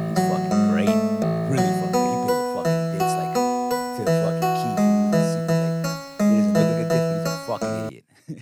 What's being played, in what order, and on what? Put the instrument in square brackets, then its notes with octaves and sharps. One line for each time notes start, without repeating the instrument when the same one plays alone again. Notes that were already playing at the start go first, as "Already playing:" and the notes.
Already playing: [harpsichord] A1
F#3
G#2
A3
A1
F#3
B3
B4
E3
F#4
B3
B4
E3
F#4
G#3
E3
E3
C#4
G#3
E3
E3
C#4
A2